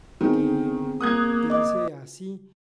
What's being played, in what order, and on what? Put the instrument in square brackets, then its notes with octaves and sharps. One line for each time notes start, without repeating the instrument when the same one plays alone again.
[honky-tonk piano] D#3 [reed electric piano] B3 C4 G#4
[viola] A#3 [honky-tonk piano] D#6 F#6 G#6
[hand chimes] D#5 D6